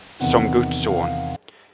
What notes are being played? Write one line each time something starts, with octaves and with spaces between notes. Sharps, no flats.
E2 C3 D#3 F#5
F5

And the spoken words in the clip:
som Guds son,